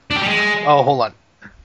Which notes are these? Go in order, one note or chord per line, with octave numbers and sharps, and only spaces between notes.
D4
G4
G3
G#3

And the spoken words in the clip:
oh hold on,